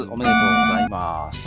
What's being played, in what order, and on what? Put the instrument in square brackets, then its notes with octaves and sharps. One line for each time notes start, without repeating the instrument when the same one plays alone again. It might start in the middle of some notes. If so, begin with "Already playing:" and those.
[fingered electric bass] A3 A#3 [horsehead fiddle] F#5 [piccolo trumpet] D6